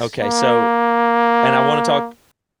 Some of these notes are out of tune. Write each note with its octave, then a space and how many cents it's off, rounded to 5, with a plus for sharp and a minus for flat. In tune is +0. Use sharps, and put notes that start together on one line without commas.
A#3 +10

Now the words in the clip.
Okay, so and I want to talk